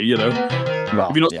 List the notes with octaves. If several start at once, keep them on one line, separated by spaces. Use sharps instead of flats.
D#3 G4
A#3 B3
C3 E3 E4
D#3
G2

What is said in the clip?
You know, Well, have you not yeah.